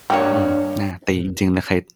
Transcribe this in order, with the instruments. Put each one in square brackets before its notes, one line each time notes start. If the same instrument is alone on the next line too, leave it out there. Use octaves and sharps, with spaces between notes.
[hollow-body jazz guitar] G2 C#5 [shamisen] A#3 G4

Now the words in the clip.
อืมน่าตีจริงๆเลยใคร